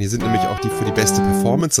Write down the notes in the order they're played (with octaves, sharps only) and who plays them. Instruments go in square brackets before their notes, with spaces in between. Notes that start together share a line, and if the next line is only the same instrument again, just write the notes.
[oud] F#2 F#3 [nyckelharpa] F#4
[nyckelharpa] G4
[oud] E2 E3
A3
[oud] G2 G3 [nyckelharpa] G4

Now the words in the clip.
Hier sind nämlich auch die für die beste Performance.